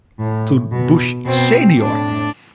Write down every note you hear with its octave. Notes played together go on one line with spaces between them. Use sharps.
A2
B2
B2 C4
A2 D4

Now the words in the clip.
toen Bush senior